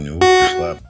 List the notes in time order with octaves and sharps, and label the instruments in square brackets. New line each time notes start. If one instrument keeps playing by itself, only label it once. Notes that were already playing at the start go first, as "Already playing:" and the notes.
[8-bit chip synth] F#4